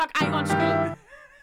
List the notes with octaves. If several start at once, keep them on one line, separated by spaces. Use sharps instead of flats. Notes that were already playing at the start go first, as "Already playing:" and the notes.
G2 D#3 G3
G2 D#3 G3 G4
E4
E4